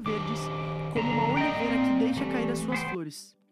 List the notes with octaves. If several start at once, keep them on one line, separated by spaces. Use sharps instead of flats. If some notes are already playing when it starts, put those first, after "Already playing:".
D#3 D4 G4 D6
D3 F3 F#3 B3 A#5
A#3 D5 D#5 G5 A#5
C4
E3 G3 A3
B3 C5 G5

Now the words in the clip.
verdes, como uma oliveira que deixa cair as suas flores.